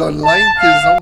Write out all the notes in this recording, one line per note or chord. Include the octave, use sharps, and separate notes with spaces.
A5
F5